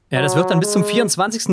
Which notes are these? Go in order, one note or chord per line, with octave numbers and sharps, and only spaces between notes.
F#3
G#3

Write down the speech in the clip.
Ja, das wird dann bis zum 24.